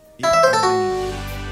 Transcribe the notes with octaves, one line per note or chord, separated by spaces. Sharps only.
E4
E5
C5
A4
F#4